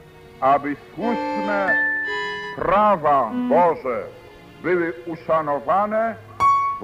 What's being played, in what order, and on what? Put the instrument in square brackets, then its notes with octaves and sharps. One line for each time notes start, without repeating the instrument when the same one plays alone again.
[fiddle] D4 C5
[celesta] A6
[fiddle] G#4 B5
[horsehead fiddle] B3
[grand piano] C#6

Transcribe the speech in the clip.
aby słuszne prawa Boże były uszanowane w